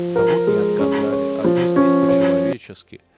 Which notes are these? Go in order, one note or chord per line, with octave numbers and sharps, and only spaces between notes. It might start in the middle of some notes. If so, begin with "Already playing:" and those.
Already playing: F3
A#4
G#3
C#4
C#5
F3
C#4
C#5